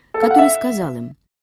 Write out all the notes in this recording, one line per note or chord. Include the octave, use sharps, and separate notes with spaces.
A4
F5
F#5
E5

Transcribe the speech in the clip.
который сказал им,